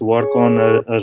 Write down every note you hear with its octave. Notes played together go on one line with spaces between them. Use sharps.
G#4 C#5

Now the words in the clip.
work on uh, uh,